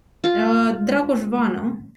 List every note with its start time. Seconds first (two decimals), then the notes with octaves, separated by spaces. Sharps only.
0.24 F4 F5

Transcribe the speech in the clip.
Uh, Dragoș Vană,